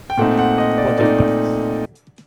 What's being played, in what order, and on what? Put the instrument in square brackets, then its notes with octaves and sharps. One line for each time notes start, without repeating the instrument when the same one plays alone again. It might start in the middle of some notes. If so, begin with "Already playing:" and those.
[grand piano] G5
A#2 A3 C4 D#4 F#5
F#5
D#5
D5
A#2 A3 C4 D#4 D5